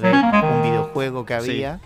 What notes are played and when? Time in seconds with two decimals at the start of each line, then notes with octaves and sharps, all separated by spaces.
0.03 F#3
0.13 C#4
0.22 A#3
0.32 G#3
0.42 D#3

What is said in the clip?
de un videojuego que Sí.